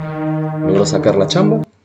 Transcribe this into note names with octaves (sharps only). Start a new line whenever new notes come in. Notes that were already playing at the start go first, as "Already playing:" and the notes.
Already playing: D#3
D3
D#3